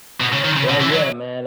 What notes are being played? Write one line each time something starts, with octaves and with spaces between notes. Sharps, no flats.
B2
C#3
D#3
C#3
B2
E3
F#3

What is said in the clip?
Well, yeah, man.